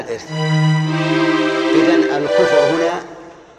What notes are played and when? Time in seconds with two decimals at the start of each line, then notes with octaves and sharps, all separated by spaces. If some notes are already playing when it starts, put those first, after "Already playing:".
0.23 D#3 B5
0.82 D#4 E4 G4 C5
2.18 B4 D5 G5